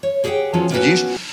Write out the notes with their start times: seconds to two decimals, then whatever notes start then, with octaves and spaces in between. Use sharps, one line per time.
0.03 C#5
0.24 G4 G#4 C5 E5 F#5 G5
0.53 F3 F#3 B3 C#4 F4
0.70 A#3 B3 C#4 D4 F#4 B4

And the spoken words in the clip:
Vidíš?